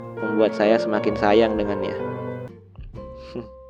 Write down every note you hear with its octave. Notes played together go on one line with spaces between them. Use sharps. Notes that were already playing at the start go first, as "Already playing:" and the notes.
Already playing: A#2
A#4
A3
C#5
F3 D5
A#2 C#5
A#3 C5
G3 C5
B2 B4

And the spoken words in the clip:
membuat saya semakin sayang dengannya.